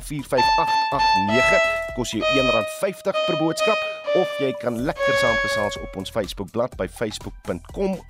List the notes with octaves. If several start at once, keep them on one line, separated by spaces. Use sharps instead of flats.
A5
A5
A5
E5
D#5
D#5
D#5
D5
C#5